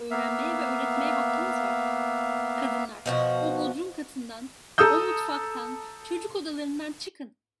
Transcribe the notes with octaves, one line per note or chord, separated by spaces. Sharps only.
A#3 B3 E5 F5
B2 F3 F#4
A4 A#5 D#6 E6 G6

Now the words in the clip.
öğrenmeye ve öğretmeye hakkımız var. Kadınlar, o bodrum katından, o mutfaktan, çocuk odalarından çıkın.